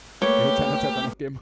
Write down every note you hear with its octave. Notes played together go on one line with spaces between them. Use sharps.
A3 A#3 G4 B4 C#5